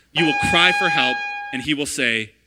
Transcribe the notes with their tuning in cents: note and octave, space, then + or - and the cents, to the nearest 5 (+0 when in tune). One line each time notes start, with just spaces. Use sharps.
G#5 -25